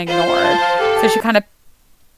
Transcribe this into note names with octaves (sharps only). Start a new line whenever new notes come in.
F4 C5
F4
A5
F5
G4 A4
A5